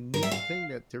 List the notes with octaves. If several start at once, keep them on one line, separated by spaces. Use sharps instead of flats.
A#4
E5
F5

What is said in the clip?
neat thing to, to